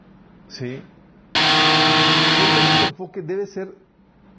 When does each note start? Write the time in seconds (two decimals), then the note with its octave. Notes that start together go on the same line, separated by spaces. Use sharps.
1.36 E2 D#3